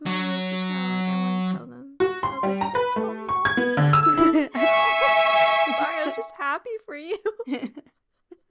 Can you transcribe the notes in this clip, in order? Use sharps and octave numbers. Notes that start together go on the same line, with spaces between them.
F#3 F#4
F#4
C6
G3
A#5
B4
A3
C#6
G#6
B3
D3
E6
E4
E5 G#5 C#6